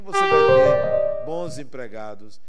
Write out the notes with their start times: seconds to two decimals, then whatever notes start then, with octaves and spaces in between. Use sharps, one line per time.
0.14 G4
0.32 A#4
0.49 C5
0.66 D5
0.84 D#5